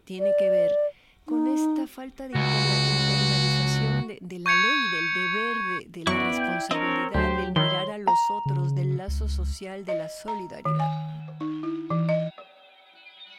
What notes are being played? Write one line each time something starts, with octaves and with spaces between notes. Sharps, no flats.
D5
D#4
C#2 F#4
C#6 G6 G#6 C#7 F7
F#2 B3 E4 F#4 D5 C#6
G5
C4 D4 A#4 C#5 D#5
D2 F#3 G4 C5
D#3 E4 C#5 C6
A#5
C#3
C#2
D#5
A#5
D#3
G#5
D#4
E4
E3
D#5